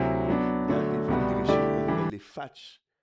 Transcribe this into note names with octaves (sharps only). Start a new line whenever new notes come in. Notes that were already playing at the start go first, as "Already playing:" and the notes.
Already playing: D2 C3 F#3 C4 E4
F#3 B3 D4
D3 F#3 A3
C2 B2 G3 B3 F#4
D3 A3 E4 G4 D5
E3 G3 D4